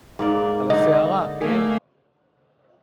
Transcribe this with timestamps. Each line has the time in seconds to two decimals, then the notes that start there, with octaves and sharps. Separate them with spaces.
0.19 G#2 A#3 D5
0.70 D3 D4 D#4 D#5
1.41 A3 A#3 G#4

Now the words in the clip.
על הסערה, כן?